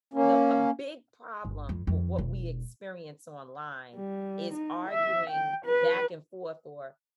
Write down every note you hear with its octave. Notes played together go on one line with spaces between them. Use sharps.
A#3 C#4
G1
F2
F2
E1
G3
D#4
E5
G5
B4